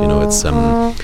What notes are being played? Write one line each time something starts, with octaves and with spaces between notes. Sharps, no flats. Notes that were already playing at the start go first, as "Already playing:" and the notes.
Already playing: G#3
A#3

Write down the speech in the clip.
you know, it's um,